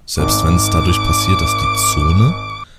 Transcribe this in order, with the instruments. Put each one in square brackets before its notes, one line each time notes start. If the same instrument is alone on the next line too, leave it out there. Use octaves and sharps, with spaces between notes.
[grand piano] G#1 D#3 [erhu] D6